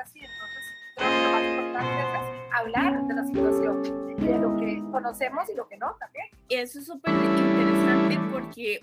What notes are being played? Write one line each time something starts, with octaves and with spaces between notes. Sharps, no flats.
A#6
A#3 C#4 F4 G#4 C5 D#5
B2 C5
B3 C#4
C#4 G4 A4 C#5
G#3 B3 D#4 E4
E3 G3 A3 C#4 D4 E4